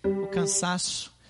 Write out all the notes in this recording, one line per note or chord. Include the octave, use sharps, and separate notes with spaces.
G3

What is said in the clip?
o cansaço,